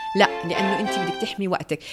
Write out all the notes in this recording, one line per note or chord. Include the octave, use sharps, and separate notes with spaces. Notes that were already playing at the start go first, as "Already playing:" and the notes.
Already playing: A5
C#4 F4 A4
A3 C4 F4 G#4 A5
C4 E4 G4 G5